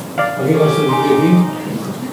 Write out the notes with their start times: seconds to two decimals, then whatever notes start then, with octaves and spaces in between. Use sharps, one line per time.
0.18 D5 F5
0.54 C#4 G4 A4 A#4 D6
0.89 D#4 G#5 A#5 C6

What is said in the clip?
alguém gosta de beber vinho?